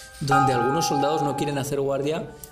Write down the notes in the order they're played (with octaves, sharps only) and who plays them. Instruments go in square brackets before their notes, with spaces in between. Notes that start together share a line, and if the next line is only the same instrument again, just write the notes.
[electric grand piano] G5 D#6 F6 [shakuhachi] G#5